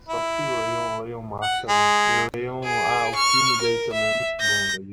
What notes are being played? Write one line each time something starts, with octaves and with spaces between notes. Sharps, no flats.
E4
F#5
G#3
G#4 D7
C#6 F6
A#4
E5
G6 A#6